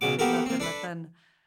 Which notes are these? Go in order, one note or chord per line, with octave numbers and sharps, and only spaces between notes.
B1 C#3 F#4 D6
A#3 B3 F#4 G4 A4 A#4
A#3 C4
D4 A4 B4